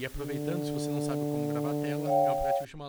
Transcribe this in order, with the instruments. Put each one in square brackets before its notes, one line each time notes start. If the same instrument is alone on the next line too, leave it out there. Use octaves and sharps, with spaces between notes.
[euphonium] D3
[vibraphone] C#5 F5 G5